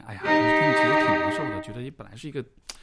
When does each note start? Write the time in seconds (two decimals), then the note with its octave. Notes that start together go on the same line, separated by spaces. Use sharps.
0.22 D#4 G4